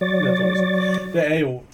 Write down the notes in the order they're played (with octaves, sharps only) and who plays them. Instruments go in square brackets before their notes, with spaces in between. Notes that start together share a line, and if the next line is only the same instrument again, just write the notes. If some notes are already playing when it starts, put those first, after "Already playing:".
[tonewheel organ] F#3 C#5 D5 A6